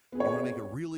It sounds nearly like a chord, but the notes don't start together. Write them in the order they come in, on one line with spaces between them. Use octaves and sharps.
B3 G#4 C4 C#5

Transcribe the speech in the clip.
You want to make it real